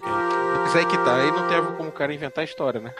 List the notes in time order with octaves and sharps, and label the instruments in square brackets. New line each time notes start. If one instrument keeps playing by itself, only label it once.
[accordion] F3 G4 A#4